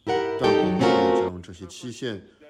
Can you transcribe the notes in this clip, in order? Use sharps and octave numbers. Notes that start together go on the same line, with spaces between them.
E4 G4 A#4 F#5
G3 D#4 G4 A4 G5
F#3
A3 C4 C#4 F4 F#4 A#4